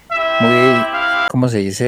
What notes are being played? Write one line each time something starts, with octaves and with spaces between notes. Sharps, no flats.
C4 E4 G4 E5
F5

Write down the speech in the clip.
muy, ¿cómo se dice?